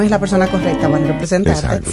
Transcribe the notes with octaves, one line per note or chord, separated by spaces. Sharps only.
D3
G3 C#5
D3 D4 D#5 G5
C4 C#4 D#4 E4 A4
C#4 D4 F#4
D#2 D#3 C4 E4 D#5 F#5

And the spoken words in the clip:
es la persona correcta para representarte Exacto.